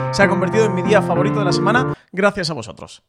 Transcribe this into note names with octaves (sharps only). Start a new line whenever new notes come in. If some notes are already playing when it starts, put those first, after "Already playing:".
Already playing: C3
F3 C4
C3
F3 C4
D3
A#3 F4
D3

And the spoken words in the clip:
Se ha convertido en mi día favorito de la semana gracias a vosotros.